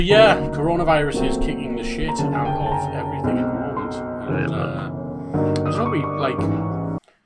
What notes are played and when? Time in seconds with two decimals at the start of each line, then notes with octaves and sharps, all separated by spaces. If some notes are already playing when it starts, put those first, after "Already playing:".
0.10 D2 C#3 F#3 A#3 D#4 A#5
1.14 A#2 F#3 A3 C4
2.08 A#5
2.19 F#1 F#2 D3 A5
2.33 G#5
2.45 G5
2.66 A5
2.72 A#5
3.24 B1 B2 G#3 C4
3.77 C6
4.29 G1 F#2 C#3 E3
5.34 G2 D3 F#3 A#3 D#4
5.66 D#6
5.75 D6
5.86 C#6
6.04 C#6
6.20 D6
6.38 A1 G#2 E3 C#6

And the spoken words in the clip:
yeah, coronavirus is kicking the shit out of everything at the moment, and Yeah, uh, I just hope we like.